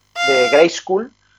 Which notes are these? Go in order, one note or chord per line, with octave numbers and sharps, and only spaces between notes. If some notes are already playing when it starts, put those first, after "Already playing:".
F5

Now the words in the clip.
de Grayskull